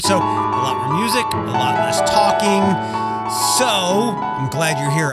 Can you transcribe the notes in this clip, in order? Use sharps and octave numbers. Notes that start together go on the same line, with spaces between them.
G#2 F#3 A3 G#5 B5
A5 C#6
B5 D6
A5 C#6
A5 C#6
B5 D6
A5 C#6
A2 E3 G#3
F#5 A5
F#5
E5 G#5
D5 F#5
A5
E5 G#5
F#5 A5
G#5 B5
A2 F#3 A3 F#5 A5
A5 C#6
A5 C#6
C#6
G#5 B5
F#5 A5
F#5 A5
E2 C#3 G#3 G#5 B5
B5
F#5 A5
E5 G#5
F#5 A5
A5 C#6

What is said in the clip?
So a lot more music, a lot less talking. So I'm glad you're here.